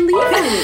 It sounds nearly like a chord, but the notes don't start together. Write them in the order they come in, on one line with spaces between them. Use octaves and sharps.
B5 D#6 E5 B4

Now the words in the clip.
leaving.